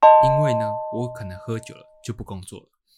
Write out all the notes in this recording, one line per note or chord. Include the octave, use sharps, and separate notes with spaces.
D#5 A5 C6